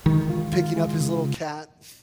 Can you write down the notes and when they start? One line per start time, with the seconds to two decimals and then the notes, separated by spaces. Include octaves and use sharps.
0.06 D#3 G#3
0.30 F4
0.53 F4
0.76 G#3
1.00 C#3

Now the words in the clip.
picking up his little cat,